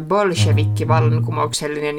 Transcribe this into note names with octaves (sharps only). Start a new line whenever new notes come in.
G#2
A#2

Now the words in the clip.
bolshevikki, vallankumouksellinen